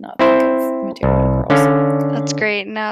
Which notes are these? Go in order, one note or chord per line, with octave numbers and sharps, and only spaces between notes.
C4 E4 C5
C2
D3 C#4 F5